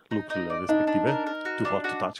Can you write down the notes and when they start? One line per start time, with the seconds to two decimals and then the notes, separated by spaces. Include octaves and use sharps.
0.11 D#4
0.30 D#4
0.50 D5
0.69 D4 D#4
0.87 D4
1.07 A#4
1.27 A#4
1.45 F#4
1.65 D4
1.84 F#4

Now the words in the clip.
lucrurile respective, too hot to touch,